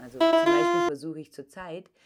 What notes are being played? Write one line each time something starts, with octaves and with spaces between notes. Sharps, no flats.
E4
E4
F4